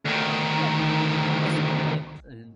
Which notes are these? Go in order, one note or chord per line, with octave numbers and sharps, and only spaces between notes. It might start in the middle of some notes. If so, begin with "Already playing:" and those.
D2 D#3